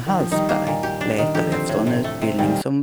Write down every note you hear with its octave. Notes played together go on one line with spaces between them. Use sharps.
D#3
F3
D#3 G3 D#4
A#3
A#2
G4
D4
D#3
D3 F3 G4
C4
A2
C3
A3
C3
A#2 D#3 G3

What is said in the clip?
Hallsberg letade efter en utbildning som